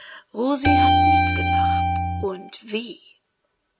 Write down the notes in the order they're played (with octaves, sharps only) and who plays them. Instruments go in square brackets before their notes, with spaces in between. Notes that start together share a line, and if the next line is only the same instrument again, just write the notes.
[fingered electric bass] F2 D4 [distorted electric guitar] G5